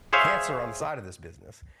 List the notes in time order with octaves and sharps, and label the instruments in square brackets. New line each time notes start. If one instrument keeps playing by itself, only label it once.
[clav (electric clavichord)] G#4 C5 C#5 E5 F5